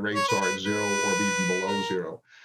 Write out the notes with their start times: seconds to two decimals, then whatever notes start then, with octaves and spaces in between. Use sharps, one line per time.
0.15 C#5
0.28 B4
0.41 B4
0.66 B4
1.66 A#4